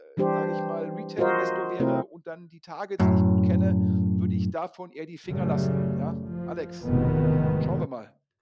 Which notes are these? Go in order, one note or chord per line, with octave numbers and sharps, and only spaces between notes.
E3 G3 D4 G4 C5
F4 F#4 A#4 C5 D#5
C3 A3 C4 E4 A#4
F#2 A2
A1 F#2 C#3 G3 A3
F3
F1 E2 G#2 B2 D#3 B3